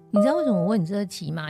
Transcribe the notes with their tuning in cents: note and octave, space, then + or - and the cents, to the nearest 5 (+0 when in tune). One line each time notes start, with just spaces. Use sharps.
D#5 -25